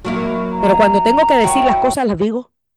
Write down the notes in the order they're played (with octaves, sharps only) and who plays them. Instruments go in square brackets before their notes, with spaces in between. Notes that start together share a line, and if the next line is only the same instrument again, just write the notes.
[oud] F#3 A#3 E4
[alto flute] A#5
[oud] E4 F#4 C#5 [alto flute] G5